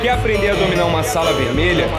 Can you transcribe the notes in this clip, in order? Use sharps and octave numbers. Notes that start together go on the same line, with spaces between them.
G3
D3 E3 F3
D#5
C4 C#4 E4 A4
E2 A2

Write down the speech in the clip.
Quer aprender a dominar uma sala vermelha?